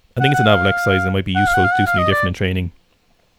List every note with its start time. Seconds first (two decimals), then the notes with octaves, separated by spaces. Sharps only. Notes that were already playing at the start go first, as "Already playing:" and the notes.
0.20 F#5
0.34 F#5
0.46 F5
1.35 F#5
1.48 F5
1.54 F#5
1.64 F5
1.73 F#5
1.87 F5
1.98 D#5
2.11 D5